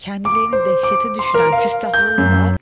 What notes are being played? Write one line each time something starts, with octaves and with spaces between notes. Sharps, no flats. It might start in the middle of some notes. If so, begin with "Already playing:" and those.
D6
C5
D6
C6
A#4
F5
G6
F#2